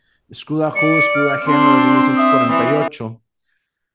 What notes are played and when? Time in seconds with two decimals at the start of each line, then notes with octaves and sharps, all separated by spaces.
0.76 D5 C#7
1.15 F6
1.47 C4 D4 C6
2.17 E5 D#6
2.50 E3